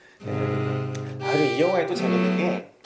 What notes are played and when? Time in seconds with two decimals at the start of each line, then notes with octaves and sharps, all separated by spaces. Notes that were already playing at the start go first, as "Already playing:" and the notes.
0.24 G#2 C3
1.22 G4
1.93 F#3 A3 B3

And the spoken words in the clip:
생각입니다. 아 그리고 이 영화에 또 재밌는 게